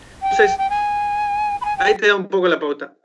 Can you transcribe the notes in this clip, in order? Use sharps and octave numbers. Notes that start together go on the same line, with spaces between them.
G5
G5
G#5
B5
G#5
G5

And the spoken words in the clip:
Entonces, ahí te da un poco la pauta.